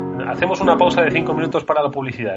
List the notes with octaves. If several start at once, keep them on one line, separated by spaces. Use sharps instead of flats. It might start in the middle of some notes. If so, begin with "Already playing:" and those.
Already playing: F#2 C#3 F#3
C#2 C#3 G#3 B3
C#4
F#4
E4
C#3 D#4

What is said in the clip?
hacemos una pausa de cinco minutos para la publicidad.